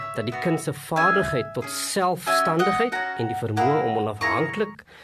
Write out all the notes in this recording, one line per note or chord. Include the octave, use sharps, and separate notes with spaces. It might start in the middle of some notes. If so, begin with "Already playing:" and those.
Already playing: C#5 E5
B3 F#4
C#4 G#4 E5 G#5
C#4 G#4
C#4 F#4 E5 G#5
D#5 F#5
C#4 F#4 F#5 A#5
A#3 E4 G#4 F#5 A#5
A#3 E4 G#4 A#5 C#6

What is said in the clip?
dat die kind se vaardigheid tot selfstandigheid en die vermoë om onafhanklik